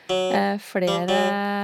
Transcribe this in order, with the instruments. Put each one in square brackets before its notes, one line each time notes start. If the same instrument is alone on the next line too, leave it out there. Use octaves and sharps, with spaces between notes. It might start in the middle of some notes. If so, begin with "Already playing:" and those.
[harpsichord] F#3
G3
F#3